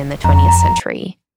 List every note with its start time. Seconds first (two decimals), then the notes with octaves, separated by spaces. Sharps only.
0.24 F2 A#5
0.48 A#5